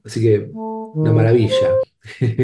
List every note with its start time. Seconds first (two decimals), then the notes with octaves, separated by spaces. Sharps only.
0.52 A3
0.93 D#3
1.37 A3
1.49 C5